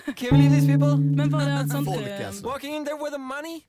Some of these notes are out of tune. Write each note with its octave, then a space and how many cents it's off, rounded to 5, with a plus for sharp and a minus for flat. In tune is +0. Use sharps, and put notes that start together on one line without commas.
D3 +0 C#4 +0